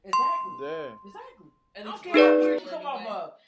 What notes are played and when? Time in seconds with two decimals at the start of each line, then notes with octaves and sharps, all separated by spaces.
0.13 C6
2.14 D#4 G#4 B4 D5